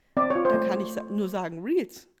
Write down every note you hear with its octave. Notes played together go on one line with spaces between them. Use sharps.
C4 D5
F4 C#5
C5
A3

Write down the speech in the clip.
dann kann ich nur sagen Reels.